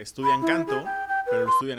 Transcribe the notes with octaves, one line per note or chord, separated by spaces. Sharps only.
B5
E4
G#4
G5
G5
B4
C6